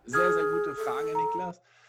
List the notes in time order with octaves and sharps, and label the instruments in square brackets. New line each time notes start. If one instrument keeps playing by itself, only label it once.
[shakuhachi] G#4 [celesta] D#6 F6 G#6
[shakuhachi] A4
[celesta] A#5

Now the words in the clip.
Sehr, sehr gute Frage, Niklas.